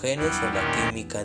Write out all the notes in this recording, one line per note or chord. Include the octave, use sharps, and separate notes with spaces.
F#3 G3
A#2 D#3 C#4 G4